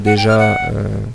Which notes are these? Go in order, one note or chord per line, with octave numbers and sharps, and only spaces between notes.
F#5
G5
F6
F#5